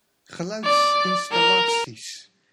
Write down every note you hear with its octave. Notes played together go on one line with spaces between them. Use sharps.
D5
A#4